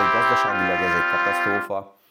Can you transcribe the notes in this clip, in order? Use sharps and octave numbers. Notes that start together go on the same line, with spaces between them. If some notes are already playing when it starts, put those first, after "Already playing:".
Already playing: C4 E4 G4
G3 C4 F4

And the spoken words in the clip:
egy gazdaságilag ez egy katasztrófa,